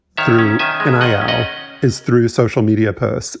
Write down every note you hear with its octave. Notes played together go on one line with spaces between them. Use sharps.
D#3 C#5 E5
C#4
D#3 E5 G#5
G#3
D#3 D#5 F#5
C#4
D#5 F#5